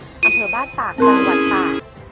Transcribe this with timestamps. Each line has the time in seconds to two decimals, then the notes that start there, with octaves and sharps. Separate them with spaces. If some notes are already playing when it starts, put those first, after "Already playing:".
0.23 D#7
0.98 C4 C#4 E4 G#4 A#4 C6